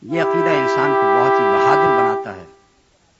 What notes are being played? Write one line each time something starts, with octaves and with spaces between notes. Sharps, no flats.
E4 G4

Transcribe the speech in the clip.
یہ عقیدہ انسان کو بہت ہی بہادر بناتا ہے،